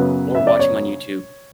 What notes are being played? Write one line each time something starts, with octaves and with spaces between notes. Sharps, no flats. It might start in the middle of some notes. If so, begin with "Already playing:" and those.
Already playing: F#2 C#3 F#3 B3 B4
E5
D5
C#5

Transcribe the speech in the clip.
or watching on YouTube.